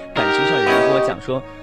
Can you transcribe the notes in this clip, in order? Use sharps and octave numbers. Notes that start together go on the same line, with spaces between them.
D#4 G4 A#4
B3 C#4 E4 C#5 D#5